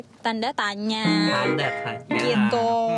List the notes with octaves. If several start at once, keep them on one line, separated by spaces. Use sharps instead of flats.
F3 D#4
C5 D5
C4 D#4 F#4 G#4 A#4 B4
G#4 D#5 F5
D4 F4 G#4
G#3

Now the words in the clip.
tanda tanya. tanda tanya Gitu.